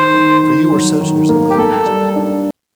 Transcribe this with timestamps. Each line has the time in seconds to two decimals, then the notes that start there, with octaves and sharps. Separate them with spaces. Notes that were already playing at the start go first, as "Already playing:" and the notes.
Already playing: D#3 C5
0.14 D#3
0.43 D#3
0.72 F#3
1.01 D#3
1.29 A#3
1.50 G4
1.58 A#3 A4
1.86 G3
2.16 D4